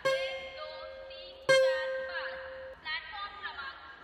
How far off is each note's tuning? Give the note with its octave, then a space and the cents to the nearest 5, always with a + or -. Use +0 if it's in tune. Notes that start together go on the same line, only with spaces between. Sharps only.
C5 +30
C5 +10